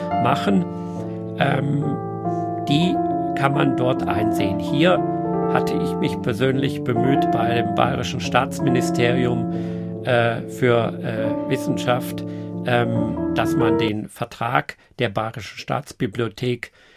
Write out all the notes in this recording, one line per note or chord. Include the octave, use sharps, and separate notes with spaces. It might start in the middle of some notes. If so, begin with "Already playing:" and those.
Already playing: G2 F3 A4 D5
G2 F5
F3
A2
E3
A2 G4
E3 F4
F2 F4
E4
F4
C#3
F3 E4
F2 E4
F4
E4
F2 D4
E4
D3
F4
F3 A4
G4
A4
F2
G2
D3
F3 F4
E4
F4
G2
F2
C#3
E4
F3 F4
F2
A2
F3
A2
F3
C#4
A2 D4
F3
A2
F3
C#4
E2 D4
E4
D3 E4
A#4